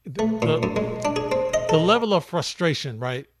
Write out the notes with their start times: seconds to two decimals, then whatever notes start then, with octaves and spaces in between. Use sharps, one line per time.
0.19 A3
0.42 A#2
0.63 F#2
0.76 G#3
1.05 D4
1.16 G#4
1.32 C4
1.54 D#5
1.69 A4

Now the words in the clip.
the the level of frustration, right?